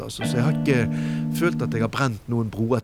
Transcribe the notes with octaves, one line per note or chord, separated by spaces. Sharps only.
D#3 A#3 D4 B4 E5 G5